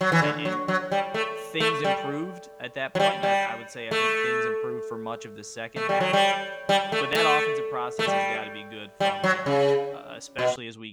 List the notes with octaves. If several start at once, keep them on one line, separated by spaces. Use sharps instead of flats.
F#3
E3
D3
F#3
F#3
G3
A3
A3
G3
F#3
G3
G3
A3
A3
G3
F#3
G3
G3
A3
A3
A3
G3
G3
F#3
C#3
B2